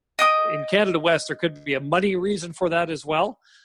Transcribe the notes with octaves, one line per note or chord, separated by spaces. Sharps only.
D#5 G5 D#6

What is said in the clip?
In Canada West, there could be a money reason for that as well.